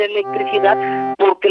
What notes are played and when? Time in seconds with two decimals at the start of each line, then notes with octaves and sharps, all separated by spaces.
0.22 C3 G4
0.49 C3
0.77 F2